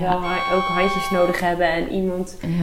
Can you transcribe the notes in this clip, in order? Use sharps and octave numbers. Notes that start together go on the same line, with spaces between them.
G5 C#6